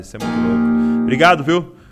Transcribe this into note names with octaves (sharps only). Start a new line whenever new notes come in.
A#2 F3 A#3 D#4 G4 G#5